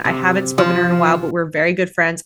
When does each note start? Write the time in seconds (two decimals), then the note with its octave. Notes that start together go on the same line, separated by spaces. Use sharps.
0.05 C3
0.58 F3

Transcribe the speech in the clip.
I haven't spoken to her in a while, but we're very good friends.